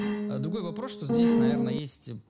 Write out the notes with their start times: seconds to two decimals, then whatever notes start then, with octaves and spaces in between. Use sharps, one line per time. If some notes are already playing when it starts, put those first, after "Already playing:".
Already playing: G#3
1.09 A#3
1.30 G#3
1.50 A#3